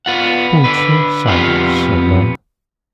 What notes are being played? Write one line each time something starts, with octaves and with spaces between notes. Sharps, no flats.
B3 F4 F#5
D3 B4
F2 B3 C4 F4 G4 F#5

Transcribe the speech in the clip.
不缺少什么。